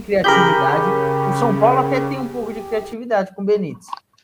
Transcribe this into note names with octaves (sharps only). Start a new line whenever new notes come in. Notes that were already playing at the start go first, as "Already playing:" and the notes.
C#3 G4 G#4 A#4 B5 G6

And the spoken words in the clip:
criatividade. O São Paulo até tem um pouco de criatividade com o Benítez.